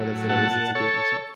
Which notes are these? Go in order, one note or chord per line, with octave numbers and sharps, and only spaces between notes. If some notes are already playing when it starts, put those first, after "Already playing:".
Already playing: A2 F#3
F#5 A5
A4 C#5